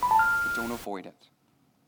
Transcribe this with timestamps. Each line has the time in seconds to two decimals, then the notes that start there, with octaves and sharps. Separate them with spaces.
0.03 B5
0.11 A5
0.19 F6